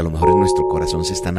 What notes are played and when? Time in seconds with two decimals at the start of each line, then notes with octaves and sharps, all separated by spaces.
0.22 F#4 A4 C5 G#5 A#5